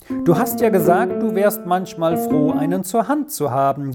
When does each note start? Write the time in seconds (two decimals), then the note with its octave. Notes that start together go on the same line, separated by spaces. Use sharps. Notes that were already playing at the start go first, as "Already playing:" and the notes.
0.10 C4
0.35 A#3
0.50 A#3
0.60 A3
0.80 A3
0.84 F#3
1.10 A3
2.11 A#3
2.30 C4
2.49 C#4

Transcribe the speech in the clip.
Du hast ja gesagt, du wärst manchmal froh, einen zur Hand zu haben.